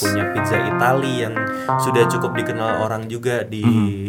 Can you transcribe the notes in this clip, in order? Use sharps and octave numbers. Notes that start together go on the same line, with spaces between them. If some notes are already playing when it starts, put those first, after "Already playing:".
C4 D#4
F4
C3 D#4
F4
F3
D#4
C4
C3
F3
D#4
B3